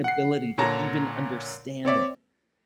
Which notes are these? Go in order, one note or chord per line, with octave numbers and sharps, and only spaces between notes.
F#5 C7
A#2 D3 C#5 A5 A#5 A#6
C4 C#5 D5 E5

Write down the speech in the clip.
ability to even understand it.